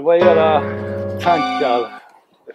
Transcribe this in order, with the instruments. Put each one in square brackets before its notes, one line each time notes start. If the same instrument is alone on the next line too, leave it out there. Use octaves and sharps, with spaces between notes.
[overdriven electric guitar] G2 F3 [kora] G#3 B4 E5 [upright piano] C#5
[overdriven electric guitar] C4 [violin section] F#5 D6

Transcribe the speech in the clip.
Vad är era tankar?